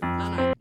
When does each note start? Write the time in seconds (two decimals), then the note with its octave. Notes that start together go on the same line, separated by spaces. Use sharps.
0.02 F2
0.38 C4